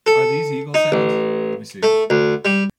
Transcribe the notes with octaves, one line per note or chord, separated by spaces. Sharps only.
A4
D#4
A1
A3
D2
G3